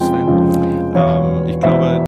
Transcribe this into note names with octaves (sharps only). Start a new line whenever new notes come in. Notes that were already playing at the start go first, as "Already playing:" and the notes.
Already playing: F1 F2 C#3 F3 G#3 G5
F1 F2 C#3 F3 G#3
E1 E2 E3 C#5 F5
E1 E2 E3 C5 E5